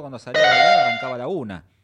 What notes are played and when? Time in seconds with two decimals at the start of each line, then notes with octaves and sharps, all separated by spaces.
0.36 D#5
0.44 F#5
0.52 F5